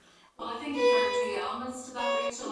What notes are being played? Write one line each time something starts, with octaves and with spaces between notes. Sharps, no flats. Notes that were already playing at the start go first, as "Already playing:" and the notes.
B4
C#5